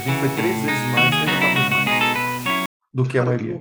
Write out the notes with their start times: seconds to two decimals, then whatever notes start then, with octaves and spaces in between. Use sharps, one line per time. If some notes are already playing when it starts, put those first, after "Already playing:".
Already playing: F#4
0.08 C#3 E3
0.38 A2
0.68 G#3 D#4
0.97 D#2 F#4
1.12 G#4
1.27 C#3 F#3 B3 D#4 F#4
1.42 E4
1.56 C#2 F#4
1.72 F#4
1.86 B2 G#3 D#4 G#4
2.01 A4
2.16 B2 B4
2.45 F#3 C#4 E4 C#5